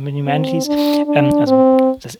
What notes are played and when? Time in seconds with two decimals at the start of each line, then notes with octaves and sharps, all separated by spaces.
0.24 C4
0.65 D4
1.06 D4
1.47 C4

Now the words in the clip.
mit den Humanities, ähm, also das,